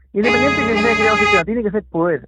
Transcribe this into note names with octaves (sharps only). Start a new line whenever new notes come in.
F#2 D3 A3 G#4
G#4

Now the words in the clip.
Independiente que se haya creado un sistema, tiene que ser poder.